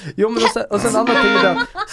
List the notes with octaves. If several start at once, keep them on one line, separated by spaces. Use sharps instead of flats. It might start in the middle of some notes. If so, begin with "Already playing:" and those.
C4
D#2 A#4 F5